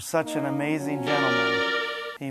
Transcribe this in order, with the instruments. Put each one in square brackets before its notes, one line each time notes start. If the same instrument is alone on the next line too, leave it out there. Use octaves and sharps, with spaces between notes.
[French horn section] A#3 D#4
F3 F#3 C#4
[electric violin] A#4 D5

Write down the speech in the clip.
such an amazing gentleman, he